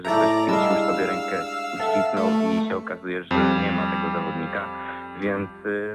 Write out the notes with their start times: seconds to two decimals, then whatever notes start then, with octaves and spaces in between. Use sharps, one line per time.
0.05 A2 A4 D5 E5 A#5
0.49 G3 G#3 D4 F5 E6
1.79 A4 E5 F#5
2.17 A3
3.31 F2 G3